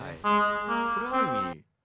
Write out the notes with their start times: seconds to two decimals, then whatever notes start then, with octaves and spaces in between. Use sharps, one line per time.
0.24 G#3
0.69 A#3
1.13 C4